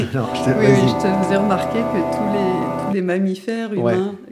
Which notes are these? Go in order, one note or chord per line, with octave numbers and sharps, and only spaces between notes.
E2 C3 B3 D4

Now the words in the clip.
Alors, je te, oui, je te faisais remarquer que tous les, tous les mammifères humains